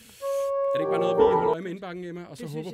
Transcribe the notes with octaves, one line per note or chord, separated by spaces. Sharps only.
C#5
A#2 D#3 F#3 G4
A4 A#4 A#5 B5